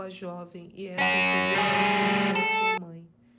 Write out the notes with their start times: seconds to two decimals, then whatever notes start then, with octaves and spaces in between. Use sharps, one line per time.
0.99 C#4 F#4
1.55 G3 G#4
2.36 A4